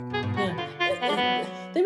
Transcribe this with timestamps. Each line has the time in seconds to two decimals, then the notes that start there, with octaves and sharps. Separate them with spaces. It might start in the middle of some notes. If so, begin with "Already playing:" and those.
Already playing: B2
0.10 F#2 G#4
0.23 G#2
0.34 A#2 F#4
0.46 B2
0.58 D3 F4
0.80 F4
0.91 F3
1.02 B3
1.09 D4
1.16 B3
1.23 F#3